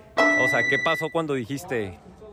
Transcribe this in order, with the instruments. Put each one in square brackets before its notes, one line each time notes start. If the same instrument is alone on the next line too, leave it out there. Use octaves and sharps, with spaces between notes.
[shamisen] D4 E5 [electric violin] B6